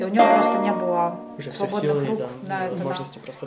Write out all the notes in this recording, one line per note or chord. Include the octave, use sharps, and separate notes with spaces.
A#3 D4 F#4 D#5 F5